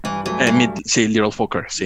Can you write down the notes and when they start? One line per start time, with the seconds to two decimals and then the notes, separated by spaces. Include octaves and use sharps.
0.04 G2 E3
0.25 E3 F#3 A3
0.46 G2 E3